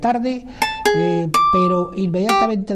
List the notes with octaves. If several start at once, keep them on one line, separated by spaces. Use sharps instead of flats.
A5
G#4
D6
G4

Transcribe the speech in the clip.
tarde, eh, pero inmediatamente